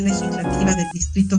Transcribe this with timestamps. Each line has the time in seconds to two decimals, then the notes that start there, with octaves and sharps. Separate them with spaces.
0.09 F3 G#3 B3 F5
0.21 F#5
0.33 F#5
0.44 C#3 F#3 B3 D4 F4 G#5